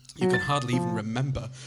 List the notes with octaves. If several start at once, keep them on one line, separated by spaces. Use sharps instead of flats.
F#3
A6
D#6
F3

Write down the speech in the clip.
you can hardly even remember,